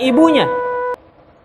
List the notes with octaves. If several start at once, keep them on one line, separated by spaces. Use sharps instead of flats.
B4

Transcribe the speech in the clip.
ibunya.